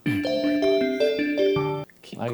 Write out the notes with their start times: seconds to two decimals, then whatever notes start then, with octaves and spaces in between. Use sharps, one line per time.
0.06 D4
0.25 C5 E5
0.44 D4
0.62 G4 E5
0.81 C4
1.00 A4 D5
1.19 D4
1.38 G4 D5
1.56 D3